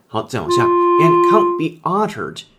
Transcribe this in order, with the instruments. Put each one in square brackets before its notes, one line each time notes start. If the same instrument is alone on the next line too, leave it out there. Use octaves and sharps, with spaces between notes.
[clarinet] F4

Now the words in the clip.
好，再往下，and can't be altered